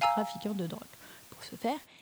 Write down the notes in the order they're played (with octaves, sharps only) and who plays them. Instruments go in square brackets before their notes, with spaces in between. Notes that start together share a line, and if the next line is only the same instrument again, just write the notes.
[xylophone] F5 G#5 A#5 E6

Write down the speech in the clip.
trafiquants de drogue. Pour ce faire,